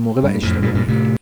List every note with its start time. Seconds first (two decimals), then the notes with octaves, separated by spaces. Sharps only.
0.23 G2
0.42 F2 A2
0.62 G2 A#2
0.74 G2 A#2
0.88 A2 C3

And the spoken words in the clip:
موقع و اشتباهی گرفت.